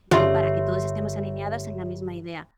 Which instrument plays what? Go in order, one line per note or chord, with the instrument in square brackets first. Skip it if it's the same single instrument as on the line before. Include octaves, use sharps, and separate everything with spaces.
[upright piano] G1 G3 C6 [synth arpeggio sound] C#3 D4 F4 [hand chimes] C#5 E5